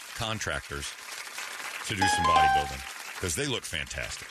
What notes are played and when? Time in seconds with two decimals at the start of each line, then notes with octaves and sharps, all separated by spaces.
2.01 G#5
2.13 G#5
2.24 C6
2.36 G5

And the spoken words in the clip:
contractors to do some bodybuilding because they look fantastic.